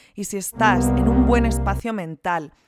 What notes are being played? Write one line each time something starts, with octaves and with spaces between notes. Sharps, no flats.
C2 A#3 B3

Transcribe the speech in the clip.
Y si estás en un buen espacio mental,